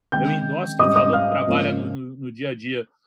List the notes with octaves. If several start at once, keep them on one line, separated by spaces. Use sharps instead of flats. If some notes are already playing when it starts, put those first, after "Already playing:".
D#3 G#3 C#4 G5 G6
G#2 G3 C#4 D#5 D#6
D#5 D#6
F5 F6
G#2 F3 A#3 C#4